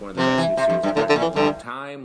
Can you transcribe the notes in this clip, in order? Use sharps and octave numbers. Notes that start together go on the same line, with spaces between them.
C3 F3
E3
C3
F2
G2
A2 D3
D3
A#2
E3
G2 D3